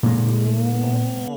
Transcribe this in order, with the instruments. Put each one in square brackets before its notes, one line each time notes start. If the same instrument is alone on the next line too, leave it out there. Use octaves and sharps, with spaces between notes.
[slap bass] A#2 G#3